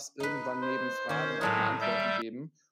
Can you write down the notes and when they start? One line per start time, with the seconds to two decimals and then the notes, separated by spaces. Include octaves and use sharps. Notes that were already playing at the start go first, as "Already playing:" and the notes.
0.20 D#4 B4
0.62 C5
1.09 D#3 C#4 C5 D5
1.41 A2 F#3 G#3 F4 A4 A#4
1.81 G3 E5 G6